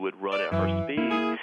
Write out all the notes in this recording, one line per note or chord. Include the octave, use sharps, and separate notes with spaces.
D5
F#2 E3
A#3 E4
G#4